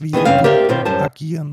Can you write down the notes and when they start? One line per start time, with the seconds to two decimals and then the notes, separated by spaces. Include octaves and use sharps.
0.13 D#3 E3 B3 G#4
0.25 G2 C#3 B3 C4 F5
0.44 G4 A#4 C5 D5 E5 F5
0.69 B2 D#3 C4 C5
0.85 F#2 G3 C5 A5